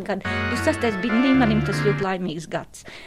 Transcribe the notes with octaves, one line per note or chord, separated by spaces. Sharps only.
F#2 G#3 A#3 C#5 D#5 F#5
A3 E4
A4 E5
F4 C5 D5 E5 F#5 A5
D2 E4 F4
D3 A#3 C4 G#4